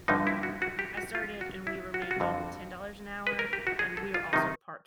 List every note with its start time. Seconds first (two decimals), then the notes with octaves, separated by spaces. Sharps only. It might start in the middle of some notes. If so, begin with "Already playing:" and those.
0.08 G2 D3 F3 D#4
0.27 E4
0.43 F#4
0.62 F#4
0.79 G4
0.97 F#4
1.15 F4
1.41 F#4
1.67 E4
1.94 F#4
2.02 F4
2.11 F#4
2.20 F2 D3 F3
3.27 B4
3.39 A#4
3.53 G4
3.67 F#4
3.79 G#4
3.97 A4
4.14 F4
4.33 C3 D#3 D#4